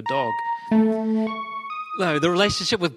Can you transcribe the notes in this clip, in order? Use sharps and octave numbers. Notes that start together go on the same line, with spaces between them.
A#5
A3
C#6
D#6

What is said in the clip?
dog. No, the relationship with